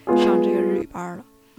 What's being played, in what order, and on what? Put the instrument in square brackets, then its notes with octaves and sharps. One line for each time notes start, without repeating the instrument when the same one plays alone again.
[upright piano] G#3 B3 F4 G#4